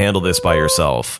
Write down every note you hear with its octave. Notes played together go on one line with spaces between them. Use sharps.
B4
C5